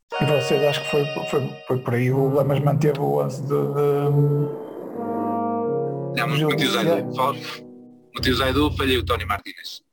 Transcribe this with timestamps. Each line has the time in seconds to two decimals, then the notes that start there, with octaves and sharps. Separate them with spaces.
0.12 A#4 C#5 D#5 F#5 F7
2.12 D3
2.51 D#3
4.07 A4
4.96 G#2 A#3
5.66 C#3 F3
6.51 A2 G3
6.93 B2 D#3
8.19 C2 F2 B2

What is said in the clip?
e vocês acho que foi, foi, foi por aí, o Lamas manteve o 11 de, de não, mas Matheus Zaidu, Matheus Zaidu, falhei o Tony Martínez.